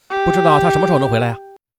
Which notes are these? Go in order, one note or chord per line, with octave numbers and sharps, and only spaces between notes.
G4